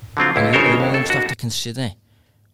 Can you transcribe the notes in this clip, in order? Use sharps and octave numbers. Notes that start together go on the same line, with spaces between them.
D3 F#3 C4 F4
C#2 E4
G1 C#3 A4 A#4 C5 C#5
D#2 D4
A4
D4 F#4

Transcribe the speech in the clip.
and you you almost have to consider.